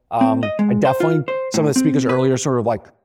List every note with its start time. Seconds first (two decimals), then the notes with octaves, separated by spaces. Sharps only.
0.21 C4
0.43 D#5
0.59 G#3
0.85 C5
1.00 F4
1.28 C5
1.54 A2
1.76 C4
2.09 B4